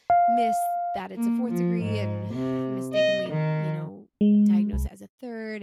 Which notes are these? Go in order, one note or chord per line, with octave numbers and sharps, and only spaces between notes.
F5
A#3
F3
G#2
C3
D#5
D#3
G#3
C2